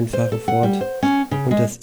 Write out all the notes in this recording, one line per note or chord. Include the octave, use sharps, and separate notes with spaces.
C5
A4
F#5
G3
C5
C#4
C#3
G#3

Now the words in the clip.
und fahre fort. Und das